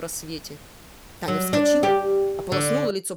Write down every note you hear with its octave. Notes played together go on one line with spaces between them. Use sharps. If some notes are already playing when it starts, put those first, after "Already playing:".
F#3
D4
G4
D3